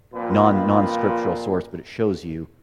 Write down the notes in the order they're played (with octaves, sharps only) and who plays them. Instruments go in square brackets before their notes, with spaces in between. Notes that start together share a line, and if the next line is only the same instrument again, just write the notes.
[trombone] A#2 [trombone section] F3 C4 B4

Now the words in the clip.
Non non scriptural source, but it shows you